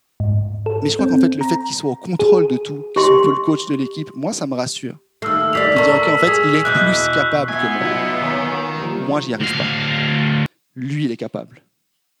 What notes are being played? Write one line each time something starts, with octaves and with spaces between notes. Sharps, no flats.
G#2
A4
C4
A#5
G#4
G4 C6
D#2 A3 E6 F6 C7
D#2 G4 D5 B6 C7 F7
A4 A#4 C#6 F#7
G#4 C7
E2 B2 E3 F#6 G6
B3 F4 E5 G#5
B2 F#3 D#4 D#5
D#3 C#5 G#5 A#5
F3 G3 A#3
D2 F5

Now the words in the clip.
Mais je crois qu'en fait, le fait qu'il soit au contrôle de tout, qu'il soit un peu le coach de l'équipe, moi, ça me rassure. De me dire, OK, en fait, il est plus capable que moi. Moi, j'y arrive pas. Lui, il est capable.